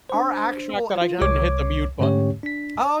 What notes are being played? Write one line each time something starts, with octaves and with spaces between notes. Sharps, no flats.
D4 C5
F4
C2 C#5 D6 G#6
G#2 D3 A3 C#4 G4 C#5
D4 B6